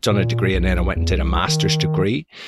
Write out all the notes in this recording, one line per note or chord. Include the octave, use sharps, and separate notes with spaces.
A#2
B1
E2
C2
D#3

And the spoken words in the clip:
done a degree, and then I went and did a master's degree